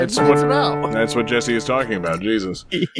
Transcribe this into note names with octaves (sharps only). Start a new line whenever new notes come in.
D3 A4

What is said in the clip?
that's gets what- him out. That's what Jesse is talking about. Jesus.